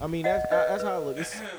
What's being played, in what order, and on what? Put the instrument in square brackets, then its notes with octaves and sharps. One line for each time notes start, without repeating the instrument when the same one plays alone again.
[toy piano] D#5 F#5
B4 D#5
B4